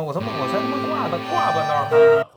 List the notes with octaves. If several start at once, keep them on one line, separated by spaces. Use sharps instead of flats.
A2 C4 G4
D5 G5
C#3 A#4 E5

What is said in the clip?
我他妈我才他妈挂的挂半道上啊！